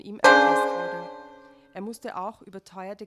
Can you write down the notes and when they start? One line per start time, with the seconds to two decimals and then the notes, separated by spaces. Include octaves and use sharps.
0.24 C#3 D4 C5